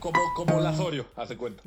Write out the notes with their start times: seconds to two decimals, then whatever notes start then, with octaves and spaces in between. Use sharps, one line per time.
0.15 B5
0.48 D#3